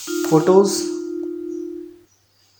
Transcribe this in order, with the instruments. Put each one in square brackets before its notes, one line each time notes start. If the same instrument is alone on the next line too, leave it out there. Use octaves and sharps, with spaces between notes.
[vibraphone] D#4 F4